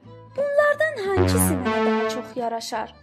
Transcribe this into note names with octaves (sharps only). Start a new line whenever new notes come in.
F#2
A3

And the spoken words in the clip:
bunlardan hangisi mənə daha çox yaraşar?